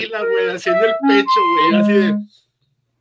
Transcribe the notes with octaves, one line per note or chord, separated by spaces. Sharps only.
A#4
E5
C#4
C6
G#3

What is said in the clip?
águila, güey, haciendo el pecho, güey. Así de.